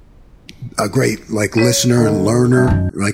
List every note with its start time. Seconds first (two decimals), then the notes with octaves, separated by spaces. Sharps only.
1.57 C#5 B6 D#7
1.97 D#2 D3 D#3
2.53 G2 E5 G6
2.67 F#2 D#3 A5